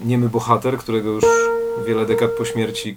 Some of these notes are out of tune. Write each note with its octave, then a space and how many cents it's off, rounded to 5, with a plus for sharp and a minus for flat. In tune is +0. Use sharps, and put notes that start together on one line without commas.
A#4 -15
A#4 -15